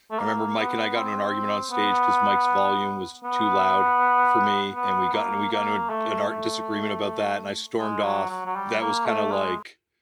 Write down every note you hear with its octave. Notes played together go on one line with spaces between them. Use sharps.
A3
A#3
B3
C4
B3
B3
B3
A#3
A#3
A3
A3
G#3
F#3
F#3
F#3
G3
A#3
A3
G#3